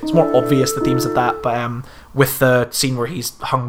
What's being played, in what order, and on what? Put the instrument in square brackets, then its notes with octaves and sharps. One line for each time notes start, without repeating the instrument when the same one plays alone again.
[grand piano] D#4
[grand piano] D4 E4 [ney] A4
[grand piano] D#4 F4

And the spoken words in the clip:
It's more obvious the themes of that, but um, with the scene where he's hung